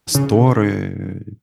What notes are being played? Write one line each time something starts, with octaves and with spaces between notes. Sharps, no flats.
C#3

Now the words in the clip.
Сторы.